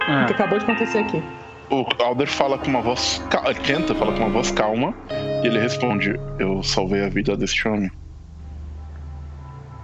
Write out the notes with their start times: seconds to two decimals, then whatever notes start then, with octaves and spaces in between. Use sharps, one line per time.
0.01 G#4 C5
0.34 C4 G#4
0.69 C4 F4 A5 A#5
2.12 D#4
2.61 C#4
3.68 D#4
3.97 C#3 G3 F4
5.11 G#2 C#3 D#5